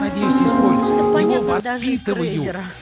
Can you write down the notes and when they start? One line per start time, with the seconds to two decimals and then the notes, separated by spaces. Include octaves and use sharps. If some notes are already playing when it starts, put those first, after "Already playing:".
Already playing: C#4
0.22 C4
0.45 A#3
0.52 C4
0.82 G#4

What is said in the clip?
надеюсь, не спойлер. Знаешь, это Его воспитывают